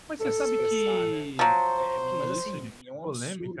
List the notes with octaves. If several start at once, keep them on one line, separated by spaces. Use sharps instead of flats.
A4
F3 F#3 C5